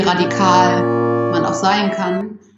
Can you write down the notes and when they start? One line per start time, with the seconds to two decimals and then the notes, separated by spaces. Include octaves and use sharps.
0.21 A#2 C#4 D5
1.80 E5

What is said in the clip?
radikal man auch sein kann.